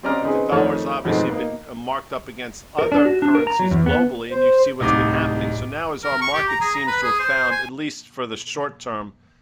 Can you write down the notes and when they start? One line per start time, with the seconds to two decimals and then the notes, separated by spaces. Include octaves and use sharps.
0.03 C4 C#4 D5 D#5 A#5 F6
0.24 C#3 C4 D#4 G#4 B4
0.52 F2 D#3 A3 C#5 A5 F6
1.05 F2 G#2 B2 D#3 A3 C4
1.30 A#3 D#4
2.79 A#4
2.92 D4
3.05 F#4
3.22 D4
3.35 A#4
3.47 A#5
3.59 F#3
3.71 E2
3.86 B3
4.31 C5
4.80 D1 C2 A2 D#4 D#5 D6
6.03 A#4
6.21 C#6
6.33 G4
6.48 A#5
6.61 G#4
6.74 A#5
6.87 B4
7.03 G#4
7.19 C5
7.51 G#5